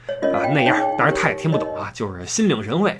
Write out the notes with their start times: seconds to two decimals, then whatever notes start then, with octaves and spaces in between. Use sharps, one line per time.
0.09 C#5
0.22 C#4 F4 A#4 C#5 D#5
0.34 F5
0.44 G5
0.66 D#4 G#4 C#5 G5
1.08 G4 A#4 C#5
1.52 D#4 A#4 C#5 D#5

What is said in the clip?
啊那样，当然他也听不懂啊，就是心领神会。